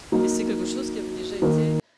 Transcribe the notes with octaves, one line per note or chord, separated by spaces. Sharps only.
F#3 A#3 D#4
D#3 A#3 D#4 A#4